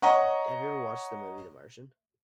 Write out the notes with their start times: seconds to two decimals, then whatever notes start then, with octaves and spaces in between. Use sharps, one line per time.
0.02 C#5 D#5 F#5 A#5 C#6